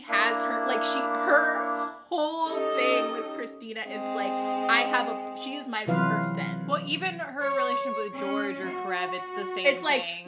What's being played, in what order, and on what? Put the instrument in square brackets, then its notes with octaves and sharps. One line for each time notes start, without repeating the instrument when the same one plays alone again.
[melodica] A#3 D4 E4
[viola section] C#4 D#4 G4 A4 D#5
[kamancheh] G#3 C4
[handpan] C3 E3 F#3 F4 B4 F5
[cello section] C#5
C#4
F#4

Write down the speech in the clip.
has her like she her whole thing with Christina is like I have a she is my person. Well, even her relationship with George or Karev, it's the same. it's like thing.